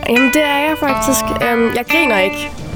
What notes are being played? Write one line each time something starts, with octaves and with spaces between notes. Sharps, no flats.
B4
A3
B3
D4